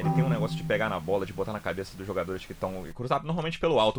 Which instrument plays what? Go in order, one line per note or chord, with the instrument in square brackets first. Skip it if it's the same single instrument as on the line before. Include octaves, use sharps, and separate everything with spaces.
[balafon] D#3 E3 C4 F#4 G4 G5